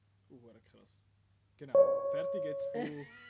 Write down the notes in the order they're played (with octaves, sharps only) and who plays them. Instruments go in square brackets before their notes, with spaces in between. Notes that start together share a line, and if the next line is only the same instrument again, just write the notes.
[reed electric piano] C#5